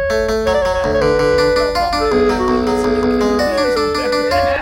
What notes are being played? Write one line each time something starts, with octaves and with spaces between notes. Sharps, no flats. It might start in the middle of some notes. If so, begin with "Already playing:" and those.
Already playing: C#5
A3
A3
F#3 C#5
D5
C#5
F#3
C#5
D2
C#5
D3 B4
D3
D4
D4
F4
D4
A4
B1 G#4
F#3
F#4
B1
F#3 G#4
B1
B1
G#3
F#4 D5
C#5
D4
B4
D4 A4
D4
B4
D4
B4
F4 C#5